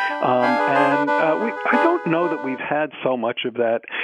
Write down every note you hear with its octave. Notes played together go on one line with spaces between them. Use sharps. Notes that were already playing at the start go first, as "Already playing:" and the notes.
Already playing: G5 B5
D4
D4
D4 F5 G#5
G#4 B4
D4 G#4 C5
D4 B4
D4 B4
D4
G#4
G#4
D4 B4
G#4
D4
D4
D4